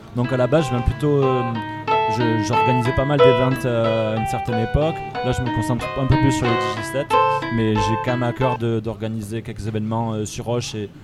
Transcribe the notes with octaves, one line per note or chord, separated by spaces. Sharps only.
E4
G4 C5
E4
G4 C5
D#4
A4 E5
D#4
A4 E5
E4
B4 E5
E4
B4 E5
G4
B4 F#5
G4
B4 F#5
D#4
F#4 C5 D#5
D#4
F#4 C5 D#5
E4
A4 C5
E4
A4 C5
E4
A4 C5